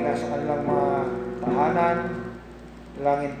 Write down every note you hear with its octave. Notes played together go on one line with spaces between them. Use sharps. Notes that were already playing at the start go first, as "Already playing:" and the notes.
Already playing: A#2 F3 B3 F4
A#2 F#3 B3 F#4
A#2 F#3 B3 F#4